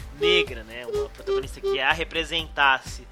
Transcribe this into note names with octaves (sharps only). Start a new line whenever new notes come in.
G#4
A#4
G#4
G4
G4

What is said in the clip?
negra, né? Uma protagonista que a representasse.